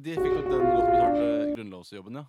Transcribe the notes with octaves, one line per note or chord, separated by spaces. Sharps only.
F#4
F#4
F#4
F4
F4
F4
D4